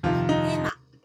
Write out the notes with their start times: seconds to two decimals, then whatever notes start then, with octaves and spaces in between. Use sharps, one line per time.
0.03 F2 C3 D#3 F4
0.29 D#4